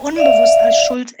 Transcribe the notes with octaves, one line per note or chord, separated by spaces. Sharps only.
D5 E5 F5